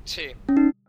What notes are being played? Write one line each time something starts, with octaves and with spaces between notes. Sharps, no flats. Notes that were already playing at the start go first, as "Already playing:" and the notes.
C#4
D#4